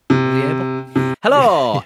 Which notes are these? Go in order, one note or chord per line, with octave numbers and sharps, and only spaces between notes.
C3
C3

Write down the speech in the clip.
Was he able? Hello.